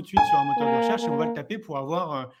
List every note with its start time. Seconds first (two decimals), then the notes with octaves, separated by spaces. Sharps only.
0.17 G#5
0.57 A#3
0.98 A#3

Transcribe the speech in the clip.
de suite sur un moteur de recherche et on va le taper pour avoir, euh,